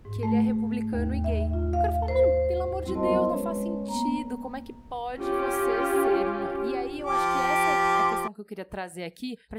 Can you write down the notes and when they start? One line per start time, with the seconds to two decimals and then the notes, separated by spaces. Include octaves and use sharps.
0.05 G#2
0.23 A3
0.93 D#2
1.24 E5
1.53 F4
1.73 F5
2.08 C5
2.84 F#3 G3 C4 E4 F#4 C6
2.95 B3 A#4 C5 D#5 A5 C6
3.30 G#3 C#4 B4 C#5
3.88 A#3 B3 A#5
5.17 C#4 F4 G4
7.03 F3 G4 D6